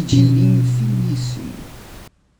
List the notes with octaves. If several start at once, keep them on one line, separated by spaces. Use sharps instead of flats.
B2 C#4